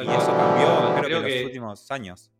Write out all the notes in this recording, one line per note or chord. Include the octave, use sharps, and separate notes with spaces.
B2 D3 E3 F3 G3